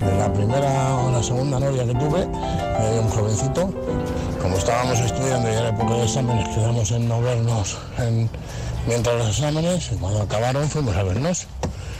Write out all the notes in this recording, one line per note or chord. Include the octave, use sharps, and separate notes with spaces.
F2 D3 G3 B3 D5 F5
F5 A5
F5 A5
G2 F3 A3 G5 B5
C3 E3 G3 F5 A5
A5
E5 G5
D5 F5
E5 G5
B2 G3 B3
E5 G5
C5
F2 D3 F3 B3 B4
C5
C5
B4 D5
D5
C5 E5
F2 E3 G3 F5
G5
D5 F5
E5 G5
F5 A5
A2 F3 A3 G5 B5
F5 A5